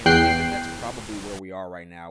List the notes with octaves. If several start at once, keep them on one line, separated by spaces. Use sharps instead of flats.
E2 G5 F#6 C7